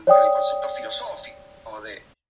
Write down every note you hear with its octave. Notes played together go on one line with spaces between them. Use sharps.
C#5 D5 G5 D#6